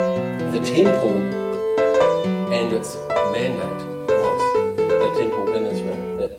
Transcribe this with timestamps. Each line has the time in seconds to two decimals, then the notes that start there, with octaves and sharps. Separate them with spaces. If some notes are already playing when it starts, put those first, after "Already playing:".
Already playing: F#3 C5 E5
0.16 B2
0.39 E3
0.62 F#4
0.85 C3 C5 E5
1.08 G3
1.32 A4
1.54 A4
1.77 D4 C5 E5
1.94 C5
2.00 E3 B4 D5
2.24 F#3
2.47 F#3
2.70 D2
2.93 D2
3.10 E5
3.16 D2 B4 D5
3.39 F#3
3.63 D3
3.86 B3
4.08 C3 A4 C5
4.24 B4
4.32 C4
4.39 B4
4.55 G2 A4
4.78 E3 A4
4.89 A4 C5
5.00 D2 B4
5.16 A4
5.24 D4
5.32 B4
5.47 B3 A4
5.70 F#3
5.93 A3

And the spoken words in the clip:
The temple and its mandate was the temple in Israel, that,